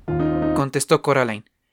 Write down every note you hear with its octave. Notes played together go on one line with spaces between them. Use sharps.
D#2 D#3 F4
D#4
C4
D#4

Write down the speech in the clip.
contestó Coraline,